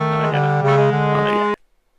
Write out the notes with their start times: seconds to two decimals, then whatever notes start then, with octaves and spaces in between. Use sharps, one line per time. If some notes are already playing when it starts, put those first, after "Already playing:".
Already playing: D#3 A3
0.22 G#3
0.32 D3 G3
0.63 C#3
0.68 A3
0.78 G#3
0.92 D3